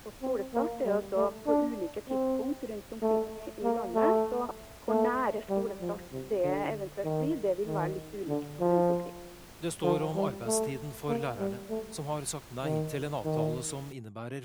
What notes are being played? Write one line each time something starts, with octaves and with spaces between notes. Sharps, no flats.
C4
A#3
G3
A3
D4
C4
A3
A#3
A3
A3
G3
F3
C3
D3
D#3
D#3
D3
F3
F3
G3
A3
A#3
G3
A3
D#3
D#3